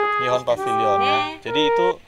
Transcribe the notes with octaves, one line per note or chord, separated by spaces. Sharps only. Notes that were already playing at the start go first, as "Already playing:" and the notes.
Already playing: G#4
G4
A#4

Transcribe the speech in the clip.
Nihon Bukan Pavilion sini. ya. Jadi itu